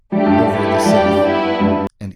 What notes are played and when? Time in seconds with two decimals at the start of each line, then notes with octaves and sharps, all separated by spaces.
0.12 G3 A3 D4 G4
0.26 G2 G3
0.49 A3 E4 G4 B4
0.86 G3 G4 D5 G5
1.05 G2 G3
1.23 B3 E4 B4
1.60 G2 G3